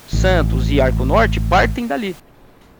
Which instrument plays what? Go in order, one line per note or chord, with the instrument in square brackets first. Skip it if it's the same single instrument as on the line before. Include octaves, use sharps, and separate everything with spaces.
[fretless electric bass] A1 D#3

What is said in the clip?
Santos e Arco Norte, partem dali.